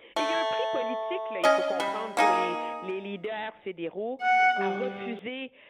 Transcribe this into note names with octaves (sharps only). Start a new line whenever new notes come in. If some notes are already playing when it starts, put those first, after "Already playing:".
A3
C#4 D#5
G3
A#3 D#4 G#4
F#5
G3